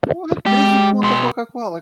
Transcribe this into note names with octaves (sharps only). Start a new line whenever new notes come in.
G#3 G4
B2 C6